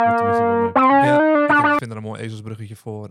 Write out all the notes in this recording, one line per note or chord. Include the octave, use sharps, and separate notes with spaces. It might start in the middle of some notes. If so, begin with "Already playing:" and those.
Already playing: A#3
C4
C#4
D4
D#4
D4
D4
D4